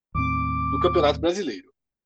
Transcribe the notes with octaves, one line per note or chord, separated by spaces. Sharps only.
D#2 A2 C4 D6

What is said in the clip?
no Campeonato Brasileiro.